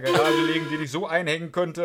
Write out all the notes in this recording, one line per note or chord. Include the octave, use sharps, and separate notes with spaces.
F4
A#4
E4